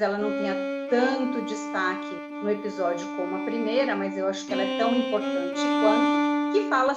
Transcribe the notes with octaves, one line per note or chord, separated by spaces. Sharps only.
C#4
D4
D4
C4
C#4
D4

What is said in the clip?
ela não tenha tanto destaque no episódio como a primeira, mas eu acho que ela é tão importante quanto, que fala